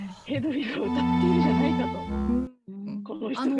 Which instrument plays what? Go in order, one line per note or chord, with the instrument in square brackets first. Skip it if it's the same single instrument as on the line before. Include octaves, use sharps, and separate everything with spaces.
[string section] F2 A4 [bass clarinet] B3
[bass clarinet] C#2